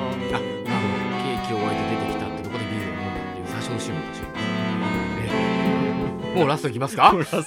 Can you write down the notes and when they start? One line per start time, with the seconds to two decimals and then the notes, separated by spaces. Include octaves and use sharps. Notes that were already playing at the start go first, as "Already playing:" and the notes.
Already playing: B2 G3 C4
0.20 B4
0.65 B2 G3 B3 A4
1.12 F#4
1.57 E3 A3 C4
2.50 D#3 G3 B3 E4
2.96 F#4
3.42 E3 A3 C4 G4
3.89 G4
4.34 A2 F#3 B3 E4
4.81 D#4
5.27 C3 F#3 A3 C4 E4
6.19 D#3 A3 B4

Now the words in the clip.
な。あ今あのケーキを終えて出てきたってとこでビールを飲んだっていう最初のシーンを私見ましたうんええええええもうラストいきますかラス